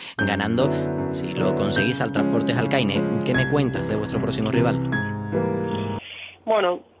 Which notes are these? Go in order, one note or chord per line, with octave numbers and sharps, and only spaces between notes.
F#2 G6
D3 F#3 B3 E4
F#2
D3 F#3 B3 E4
C#3 G6
F3 G#3 C#4
C#3
F3 G#3 C#4
C2 G#6
C3 E3
C2
C3 E3
G#2 G#6
E3 G3 A#3
G#2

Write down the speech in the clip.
ganando, si lo conseguís, al Transportes Alcaine. ¿Qué me cuentas de vuestro próximo rival? Bueno,